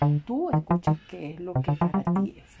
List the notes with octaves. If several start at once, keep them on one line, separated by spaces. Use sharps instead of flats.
D3
D#3
F3
D#3
C3
D3
F3
G3
F3
G3